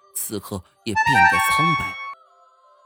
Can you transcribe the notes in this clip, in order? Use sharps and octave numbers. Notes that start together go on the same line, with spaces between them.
A5
A#5
G5
A5
C#6